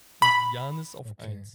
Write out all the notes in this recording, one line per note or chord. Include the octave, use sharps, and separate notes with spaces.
B5